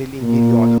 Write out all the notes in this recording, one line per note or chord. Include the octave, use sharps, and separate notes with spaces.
A#2